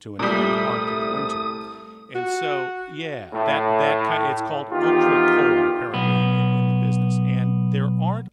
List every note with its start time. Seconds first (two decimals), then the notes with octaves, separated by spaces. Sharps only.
0.19 C2 A#2 G3 A3 D#6
2.15 F#4
3.32 A2
4.71 E2 D#3 F4 G4
5.94 B1 B3